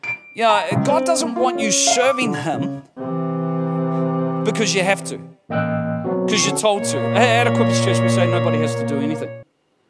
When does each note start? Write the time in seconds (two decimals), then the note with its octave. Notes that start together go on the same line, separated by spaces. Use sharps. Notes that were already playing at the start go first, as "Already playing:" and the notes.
0.03 D7
0.49 A#5
0.71 C#2
0.86 C4
1.20 A#3
1.36 F4
1.55 C#4
1.87 F5
2.02 D6
2.21 D3
2.34 G#6
2.53 C#3
2.97 C3 E3
5.49 A1 A#3 D#5 G5 E6 F#6
6.04 F#3 B3 C4 F#4
6.30 C2 F3 C4 C#6 C7 C#7
6.42 D3 C4 C#4 F#4 A4
6.77 A#2 A#3 C#5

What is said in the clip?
You know, God doesn't want you serving him because you have to, because you're told to. At Equippers Church, we say nobody has to do anything.